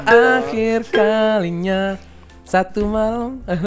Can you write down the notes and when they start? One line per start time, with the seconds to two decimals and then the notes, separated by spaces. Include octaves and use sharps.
0.11 A#4
0.95 A4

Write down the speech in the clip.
terakhir kalinya satu malam